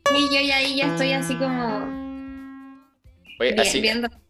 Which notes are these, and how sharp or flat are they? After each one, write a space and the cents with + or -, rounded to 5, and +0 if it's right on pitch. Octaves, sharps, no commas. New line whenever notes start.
C#5 +40
E3 +20
C4 +45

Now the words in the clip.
Y yo ya ahí ya estoy así como oye, vi- así, viendo.